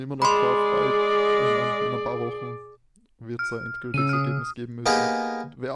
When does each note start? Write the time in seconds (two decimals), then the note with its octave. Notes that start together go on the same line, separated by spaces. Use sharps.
0.22 G#3 G#4 D5 B5 C6
3.39 F6
3.94 C#3 C#4 E6 D#7
4.09 D#6 F6
4.86 A#3 B3 D#4 G4 G#4